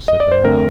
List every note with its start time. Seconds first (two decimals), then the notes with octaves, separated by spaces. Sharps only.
0.08 D#5
0.20 D5
0.32 C5
0.44 D3 A3 C4 A#4